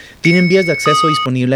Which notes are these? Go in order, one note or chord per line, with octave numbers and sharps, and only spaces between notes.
C#7
D#6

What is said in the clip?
tienen vías de acceso disponibles.